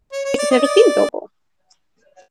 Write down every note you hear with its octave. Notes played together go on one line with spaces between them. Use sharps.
C#5
C#5
D5
D#5
D5